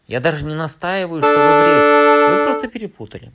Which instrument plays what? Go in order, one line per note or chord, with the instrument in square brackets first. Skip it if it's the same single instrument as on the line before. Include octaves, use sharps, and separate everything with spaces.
[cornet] D4 [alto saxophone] A4